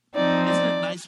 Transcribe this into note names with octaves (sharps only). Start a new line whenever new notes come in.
F3 C4 D#4 D5
D5